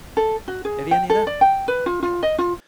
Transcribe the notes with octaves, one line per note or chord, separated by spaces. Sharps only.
A4
F#4
G#4
G5
A4
D5
G5
B4
F4
F4
D#5
F4